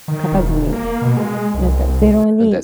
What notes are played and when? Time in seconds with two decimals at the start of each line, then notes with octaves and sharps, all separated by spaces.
0.08 D#3
0.32 E1
0.73 A#3
1.02 B2
1.17 G#3
1.54 C2